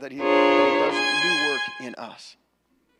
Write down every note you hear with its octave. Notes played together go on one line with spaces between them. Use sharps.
D4 F4 G#4 A#4 C5 C#5
G#5 C6 G#6